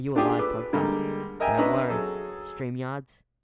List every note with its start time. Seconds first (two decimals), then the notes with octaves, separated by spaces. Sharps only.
0.15 A3 D4 F4 G4 G#4
0.38 A4 B4 D6
0.73 D3 G3 G#3 A#3
1.40 A#4 D#5 E5 G5 G#5 A#5
1.58 C#4 D4 B4 D#5 E5 A#5
1.90 F#3 G#4 A4